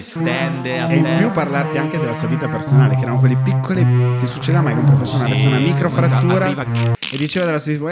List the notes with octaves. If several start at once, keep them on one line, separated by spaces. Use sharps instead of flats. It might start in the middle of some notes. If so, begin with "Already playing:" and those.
E3
F3
E3
F3
E3
E3
D#3
E3
G3
F#3
F3
E3
D#3
D#3
E3
D#3
C#3
C3
C3
B2
C3
C#3
D3
D#3
D3
C#3
G#2
C3
C#3
C3
C#3
C3
A#2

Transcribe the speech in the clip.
stende a E in terra. più parlarti anche della sua vita personale, che erano quelle piccole. Si succedeva mai che un professore Sì, avesse una microfrattura apriva- e diceva della sua vita.